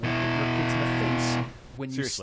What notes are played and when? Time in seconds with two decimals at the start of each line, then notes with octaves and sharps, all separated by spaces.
0.03 B2 E4